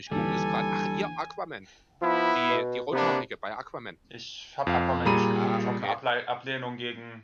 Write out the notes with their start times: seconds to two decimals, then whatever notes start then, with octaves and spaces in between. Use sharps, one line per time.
0.12 D#2 D3 E3 G3 A4 G#5
2.02 F3 B3 E4
2.50 B2
2.93 C3 A#3 B3 D4
4.67 F2 F5
5.05 A#2 G3 G#4 A#5 B5 D#7